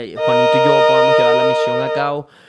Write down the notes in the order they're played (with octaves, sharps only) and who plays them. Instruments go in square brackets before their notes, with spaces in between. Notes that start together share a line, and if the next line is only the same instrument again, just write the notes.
[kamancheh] A#4 D#5